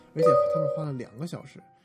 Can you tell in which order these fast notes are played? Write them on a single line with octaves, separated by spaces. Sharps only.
B4 D5 D#6 C#5